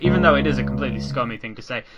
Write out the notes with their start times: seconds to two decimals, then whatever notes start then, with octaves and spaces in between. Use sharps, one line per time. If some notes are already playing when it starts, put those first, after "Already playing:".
0.05 C#2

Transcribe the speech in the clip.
Even though it is a completely scummy thing to say.